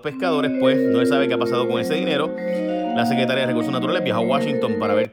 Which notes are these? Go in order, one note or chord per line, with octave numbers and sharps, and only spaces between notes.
C4
F#4 C#5
D#5
F#4
C#5
C4 C5
A#4
C4
A#4
F4
F4
A3
F4
A3 A#4
C4 C5
F#3
D#4
F#4
A3
F#3 C5
C#5
D#4
D#5
F#4 F5
F5
A#3 F#5
A#3 F5
F#4 D#5
A#3 D#5
D#4 D#5
F#3 C#5
D#4
C5
F#3
A#3
A3 C5
F#4 A#4
A3 A4
D#4 A#4
A3 C5